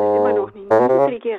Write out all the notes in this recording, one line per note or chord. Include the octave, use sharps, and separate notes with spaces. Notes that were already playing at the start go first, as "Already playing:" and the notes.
Already playing: G#2
A2
B2
C3
C#3